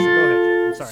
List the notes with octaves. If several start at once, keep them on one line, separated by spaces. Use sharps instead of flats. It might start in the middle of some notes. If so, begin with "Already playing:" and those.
Already playing: F4 A4